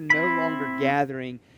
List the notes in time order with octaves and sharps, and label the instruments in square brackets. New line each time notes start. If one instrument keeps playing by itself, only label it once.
[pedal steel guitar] C4 E4 B5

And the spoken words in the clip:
no longer gathering